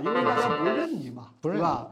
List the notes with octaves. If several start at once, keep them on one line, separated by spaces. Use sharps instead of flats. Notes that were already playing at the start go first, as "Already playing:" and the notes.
D3
F3
D3
D3
D3
C3